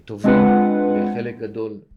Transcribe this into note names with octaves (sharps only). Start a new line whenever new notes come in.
G#3 C4 D4 F4 B4 F#5